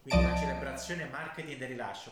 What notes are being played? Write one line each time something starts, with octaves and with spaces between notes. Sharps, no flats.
C2 F3 D5 D#5 A5 D7